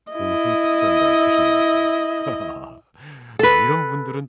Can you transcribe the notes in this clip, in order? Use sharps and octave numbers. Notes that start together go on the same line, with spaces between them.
E4 D#5
A4 B4